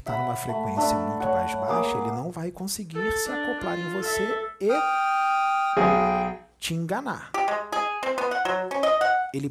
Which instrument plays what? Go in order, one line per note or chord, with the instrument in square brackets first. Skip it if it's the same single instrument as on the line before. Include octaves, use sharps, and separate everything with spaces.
[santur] E5 F#5 B5
A3
A3 D4 A4 B5
C#5 F#5
A#3 G#4 D6
[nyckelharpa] A4
D4
F4
A4 E5
[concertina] G5 D#6 F6
[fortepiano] B1 G#4 [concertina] G5
[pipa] G4
G#3
G#4
C4
B3
F#5
F#3
C#4
D#5
F#5